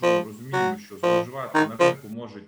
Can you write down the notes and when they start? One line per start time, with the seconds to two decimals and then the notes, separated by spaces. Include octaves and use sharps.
0.03 F3
0.53 F#3
1.03 F3
1.54 D#3
1.80 F3